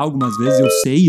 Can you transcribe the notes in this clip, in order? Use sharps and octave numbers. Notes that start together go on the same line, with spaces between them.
C#6 D#6
C5 D#5
A4 D#7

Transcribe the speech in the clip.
algumas vezes, eu sei,